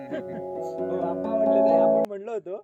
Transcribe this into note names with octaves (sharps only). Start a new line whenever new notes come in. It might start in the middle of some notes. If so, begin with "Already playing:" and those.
Already playing: C#3
F#2
C#3
E3
F#2
F#2
A3
C#4
E3